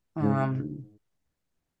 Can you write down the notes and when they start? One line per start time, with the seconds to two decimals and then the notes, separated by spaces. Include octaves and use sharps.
0.21 G#2